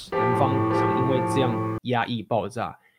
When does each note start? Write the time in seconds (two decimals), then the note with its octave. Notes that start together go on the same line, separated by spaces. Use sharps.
0.12 F3 G4
0.32 A2
0.51 A2
0.70 F3 G4
0.90 A2
1.09 F3
1.28 A2
1.47 A2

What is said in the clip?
男方常因为这样压抑爆炸，